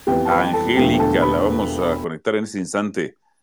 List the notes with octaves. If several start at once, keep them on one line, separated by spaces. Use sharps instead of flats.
F2 E3 B3 G4 G5
A5
B4 B5
G5
A4 A5
E1 E2 D3 F3 A3 G4 G5
G5
A4 A5
B4 B5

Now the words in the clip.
Angélica, la vamos a conectar en este instante.